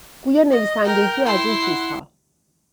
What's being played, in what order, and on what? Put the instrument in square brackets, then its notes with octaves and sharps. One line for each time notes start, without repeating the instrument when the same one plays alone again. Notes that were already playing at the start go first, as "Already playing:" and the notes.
[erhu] D#5
[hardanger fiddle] A#4 [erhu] G5
[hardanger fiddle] E4 C6
[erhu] F#5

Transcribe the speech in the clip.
گویا نویسندگی و از این چیزها.